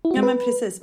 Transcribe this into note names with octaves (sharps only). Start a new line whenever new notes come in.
E4
F#4
G#3
B4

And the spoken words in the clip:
Ja men precis.